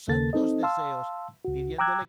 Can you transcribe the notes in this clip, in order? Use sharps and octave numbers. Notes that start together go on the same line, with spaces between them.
D#2 C#3 A#3 A4 A6
C4 D#4 A4 D#5
F5 A5 C6 E6
C#2 F#4
G5 A#5 D6 E6 F#6 G#6